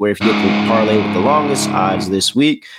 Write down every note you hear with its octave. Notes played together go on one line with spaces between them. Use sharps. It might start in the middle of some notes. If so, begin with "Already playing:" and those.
C#2 G#2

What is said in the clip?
where if you get the parlay with the longest odds this week,